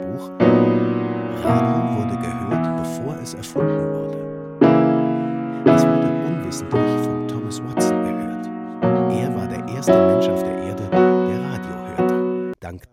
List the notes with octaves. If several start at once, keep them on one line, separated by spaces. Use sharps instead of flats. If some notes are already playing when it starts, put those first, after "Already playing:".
Already playing: F#3 C#4
A#2 F#3 B3 D#4
B2 A#3 E4
E3 B3 E4
D#3 G#3 C#4
C#3 E3 A#3 E4
C#3 E3 B3 E4
B2 G#3 D#4
F#3 A#3 D#4 F#4
B2 F#3 A#3
F#3 C#4 E4
F#3 B3 F#4
F#3 B3 F#4